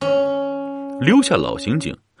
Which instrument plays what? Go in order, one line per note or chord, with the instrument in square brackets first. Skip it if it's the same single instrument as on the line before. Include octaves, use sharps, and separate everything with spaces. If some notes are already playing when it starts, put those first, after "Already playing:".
[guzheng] C#4